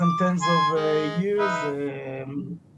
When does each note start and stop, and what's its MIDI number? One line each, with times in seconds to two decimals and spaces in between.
0.02 0.27 86
0.42 0.68 80
0.42 0.68 84
0.76 1.18 56
1.38 1.68 63
1.38 1.68 71
1.38 1.68 76